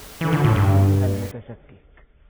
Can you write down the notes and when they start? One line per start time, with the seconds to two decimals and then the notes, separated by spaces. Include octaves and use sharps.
0.21 E3
0.33 D3
0.44 A2
0.56 G2